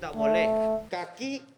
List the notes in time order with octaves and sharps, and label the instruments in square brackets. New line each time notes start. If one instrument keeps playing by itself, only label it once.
[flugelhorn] A3